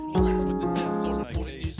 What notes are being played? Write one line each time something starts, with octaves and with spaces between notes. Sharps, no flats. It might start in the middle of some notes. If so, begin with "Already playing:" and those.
Already playing: D#4
F#3 G#4
C#4
F3
G#3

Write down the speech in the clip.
Relax with the south side reporting keys.